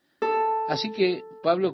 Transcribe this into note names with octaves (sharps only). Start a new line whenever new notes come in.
A4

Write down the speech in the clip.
Así que Pablo